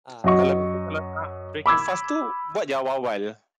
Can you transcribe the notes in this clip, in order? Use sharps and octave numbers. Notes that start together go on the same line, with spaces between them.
F#2 F#4 D#5 C#6
B5 D6 E6 G#6